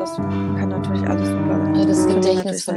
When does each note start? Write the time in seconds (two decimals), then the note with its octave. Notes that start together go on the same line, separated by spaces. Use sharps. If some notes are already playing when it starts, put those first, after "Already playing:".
Already playing: E4
0.18 G2
0.48 G2
0.77 G2
1.08 D4
1.37 D#3
1.67 D#3
1.97 F#3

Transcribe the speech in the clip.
Das kann natürlich alles super. Also das könnte Gedächtnis sein.